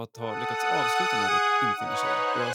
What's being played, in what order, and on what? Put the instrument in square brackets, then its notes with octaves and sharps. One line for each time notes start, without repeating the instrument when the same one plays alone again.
[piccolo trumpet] A4 [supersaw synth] F#5 D#6
[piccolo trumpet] G#4
[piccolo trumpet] D#4 [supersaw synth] B4 C#5 F#5
[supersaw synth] C5 G#5 F#6